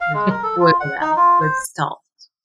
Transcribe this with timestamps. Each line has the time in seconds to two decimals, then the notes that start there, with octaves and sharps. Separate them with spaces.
0.01 F5
0.14 G#3
0.30 A#4
0.43 A4
0.60 F4
0.80 F#5
1.01 D#4
1.16 F4
1.41 C5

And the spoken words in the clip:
Just boil them with salt